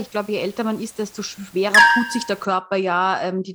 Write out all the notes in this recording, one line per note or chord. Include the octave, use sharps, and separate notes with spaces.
A#5 G6 G#6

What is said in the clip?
Ich glaube, je älter man ist, desto schwerer tut sich der Körper ja, ähm, die